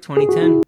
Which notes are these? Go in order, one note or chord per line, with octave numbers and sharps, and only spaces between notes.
G#4
F#4
E4